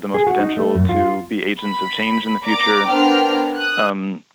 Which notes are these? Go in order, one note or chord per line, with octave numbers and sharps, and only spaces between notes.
G#4
F#4
D#4
A3
F#2
F4
B5
D5 A#5 D6
B3 D4 A#4 C5 G5 F6
D#6 F#6